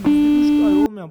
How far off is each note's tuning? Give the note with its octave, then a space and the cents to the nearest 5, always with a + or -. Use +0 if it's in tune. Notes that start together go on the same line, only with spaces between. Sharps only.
D4 +10